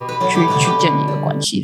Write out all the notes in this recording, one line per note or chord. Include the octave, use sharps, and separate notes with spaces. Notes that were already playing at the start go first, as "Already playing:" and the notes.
Already playing: B2 G4
B4
F#3 F#4 A4
E4 G4
B2 F#4 A4
G4 B4
D3
G3